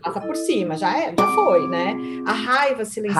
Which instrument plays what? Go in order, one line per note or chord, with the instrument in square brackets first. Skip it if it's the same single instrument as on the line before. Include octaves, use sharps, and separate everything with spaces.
[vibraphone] E4 A4 D#5
D#4
[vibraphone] C4 [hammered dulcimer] D6
[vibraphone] C4 F4 G#4